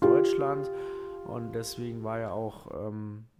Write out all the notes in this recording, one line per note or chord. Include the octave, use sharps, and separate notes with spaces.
F4 G4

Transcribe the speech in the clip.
Deutschland. Und deswegen war ja auch ähm,